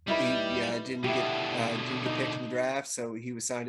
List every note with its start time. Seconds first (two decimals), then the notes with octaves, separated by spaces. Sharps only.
0.08 G3 D#4 E4 B4
1.04 B2 D3 E4 G4
2.06 D#4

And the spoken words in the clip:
he uh, didn't get uh, didn't get picked in the draft, so he was signed